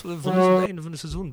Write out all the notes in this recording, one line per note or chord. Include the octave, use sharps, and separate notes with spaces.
F#3